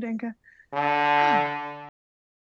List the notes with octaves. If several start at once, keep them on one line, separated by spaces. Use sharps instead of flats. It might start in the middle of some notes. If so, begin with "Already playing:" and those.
D3